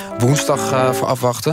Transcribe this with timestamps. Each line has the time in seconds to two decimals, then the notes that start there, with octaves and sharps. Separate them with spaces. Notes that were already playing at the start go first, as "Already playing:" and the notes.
Already playing: G3
0.11 E4
0.33 C#4
0.54 A2 G4
0.76 C#4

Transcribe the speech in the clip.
woensdag uh, voor afwachten.